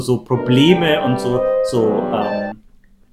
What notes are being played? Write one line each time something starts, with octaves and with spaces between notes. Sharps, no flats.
B2 A3 D4 A#4
F#1 D2 D5 G5
G2 C3 G3
C5 D#5
B1 E2 G2 F#3 G3
C5 D5 D#5 G5 A5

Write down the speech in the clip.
so Probleme und so, so ähm,